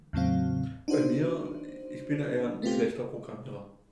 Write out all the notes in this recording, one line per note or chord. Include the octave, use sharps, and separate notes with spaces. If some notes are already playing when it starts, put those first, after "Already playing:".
E2 A2 C#3 F#3 C4 F5
D4 D#4 F#4 C5
A3 B3 C4 F4 G4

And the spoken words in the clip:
Bei mir, ich bin ja eher ein schlechter Programmierer.